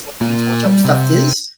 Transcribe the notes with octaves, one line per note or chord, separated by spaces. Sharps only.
A#2
G3
C3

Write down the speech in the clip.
to what the Games Workshop stuff is,